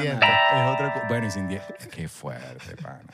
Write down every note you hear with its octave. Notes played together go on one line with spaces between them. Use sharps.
D5 E5 G5 A#5 B5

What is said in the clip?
dientes. Es otra cosa. Bueno, y sin dientes. Qué fuerte, pana.